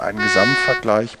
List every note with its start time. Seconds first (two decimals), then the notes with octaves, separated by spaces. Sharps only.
0.19 F#4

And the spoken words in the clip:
einen Gesamtvergleich